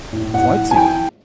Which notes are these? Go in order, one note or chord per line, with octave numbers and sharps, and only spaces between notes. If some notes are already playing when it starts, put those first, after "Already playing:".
A2
A2 F#5
E3
G#5
E3 G5